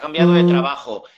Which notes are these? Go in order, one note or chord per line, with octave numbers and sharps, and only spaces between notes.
F3